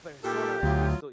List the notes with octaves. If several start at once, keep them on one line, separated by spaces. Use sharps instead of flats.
A#2 D#4 G4 A4
D2 F#3 F4